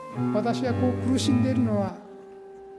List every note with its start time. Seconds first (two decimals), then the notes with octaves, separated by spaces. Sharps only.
0.11 B2
0.64 G2
1.17 A2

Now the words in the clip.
私はこう苦しんでいるのは